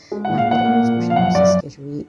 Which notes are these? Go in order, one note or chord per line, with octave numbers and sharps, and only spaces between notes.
G#3
F#5
A#2
F5
A#2 F#5
A#3
A#2
F3
F5
F#2 F#5
F#2 D5